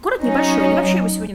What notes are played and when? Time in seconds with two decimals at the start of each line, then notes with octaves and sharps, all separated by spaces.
0.22 F#3 C#4 D#4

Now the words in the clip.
город небольшой, они вообще его сегодня